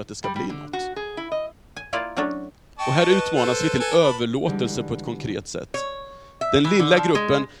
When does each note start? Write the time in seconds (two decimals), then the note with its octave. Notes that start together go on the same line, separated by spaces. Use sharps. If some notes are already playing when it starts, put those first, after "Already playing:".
0.24 G3
0.36 G3
0.50 D3
0.73 F#4
0.96 G#4
1.17 E4
1.32 D#5
1.76 G#5
1.93 A#3 E4 F4 D5 F5
2.17 F#3 A3 C#4 D4 A4
2.79 D#5 G5 A5 C#6
3.09 B4
3.36 A4 C5
3.80 A4 G#5
4.03 A5 B5
4.46 D3 E3 G3 G#3 D#4
5.74 C#5
6.41 E5
6.64 E3
6.79 D3
6.97 F3
7.15 G#3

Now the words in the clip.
att det ska bli något. Och här utmanas vi till överlåtelse på ett konkret sätt. Den lilla gruppen